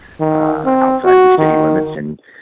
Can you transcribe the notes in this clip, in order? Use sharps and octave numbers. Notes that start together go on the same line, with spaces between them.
D#3
C4
F#4
D#3